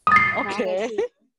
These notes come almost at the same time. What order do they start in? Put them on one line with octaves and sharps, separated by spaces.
D#6 A6 C7